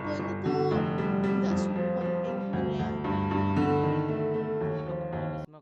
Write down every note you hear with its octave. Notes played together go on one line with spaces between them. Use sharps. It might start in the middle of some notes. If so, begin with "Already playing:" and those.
Already playing: G1 C2
G1
D3
F1
G3
G3
F2
F3
F3
G3
D2
D2
G2
G2
D3
D#3
A3
A3
D#2
F3
D#2